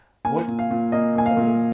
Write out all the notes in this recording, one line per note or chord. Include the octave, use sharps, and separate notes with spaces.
A#3 G#5
A#2
F5
A#2
A#3 D#5
A#3 G#5
F5
A#2